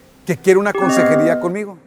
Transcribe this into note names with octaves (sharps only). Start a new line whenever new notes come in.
G4
C4
D#5
B3